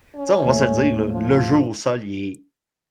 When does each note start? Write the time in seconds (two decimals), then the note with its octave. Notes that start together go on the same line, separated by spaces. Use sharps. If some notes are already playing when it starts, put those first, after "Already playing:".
0.16 C#4
0.45 D#2 A2 A3
1.10 F3